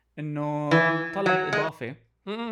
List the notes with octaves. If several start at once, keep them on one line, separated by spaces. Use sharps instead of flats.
E3
F#3
G#3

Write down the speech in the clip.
إنه طلب اضافي